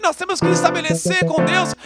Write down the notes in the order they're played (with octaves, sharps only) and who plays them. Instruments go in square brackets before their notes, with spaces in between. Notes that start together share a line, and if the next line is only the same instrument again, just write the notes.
[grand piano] C3 F3 B3 D4 F4 [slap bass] E3
[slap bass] E3
F3
E3
[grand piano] D3 A3 C4 [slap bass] F3